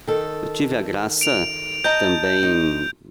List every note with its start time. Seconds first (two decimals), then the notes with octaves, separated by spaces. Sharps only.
0.07 D#3 A4
1.21 D7 F7
1.84 D#5 A5 A#5 G6
2.43 D#4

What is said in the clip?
Eu tive a graça também,